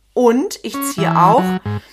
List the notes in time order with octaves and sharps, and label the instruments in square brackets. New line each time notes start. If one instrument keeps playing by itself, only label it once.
[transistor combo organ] C#4
E3
F#3
G#2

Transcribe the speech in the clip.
Und ich ziehe auch